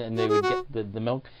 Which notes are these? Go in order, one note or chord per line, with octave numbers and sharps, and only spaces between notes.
F#4
G#4
F#4